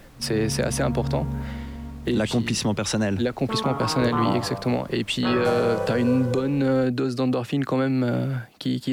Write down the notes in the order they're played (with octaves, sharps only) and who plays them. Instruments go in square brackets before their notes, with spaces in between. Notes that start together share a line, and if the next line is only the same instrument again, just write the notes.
[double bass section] C#2 C#3 A#3
[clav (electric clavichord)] A3
C#3
D#3
A1
D3
G2
[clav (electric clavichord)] A1 F#3 G#5 [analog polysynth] G2 G3
[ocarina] B4 [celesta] D#5 G5
[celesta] C5 C#5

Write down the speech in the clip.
C'est assez important. L'accomplissement personnel. L'accomplissement personnel, oui, exactement. Et puis, euh, tu as une bonne euh, dose d'endorphine quand même euh, qui, qui,